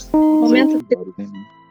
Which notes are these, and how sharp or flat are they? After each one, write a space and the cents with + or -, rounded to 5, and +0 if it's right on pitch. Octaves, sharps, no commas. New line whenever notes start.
D#4 -10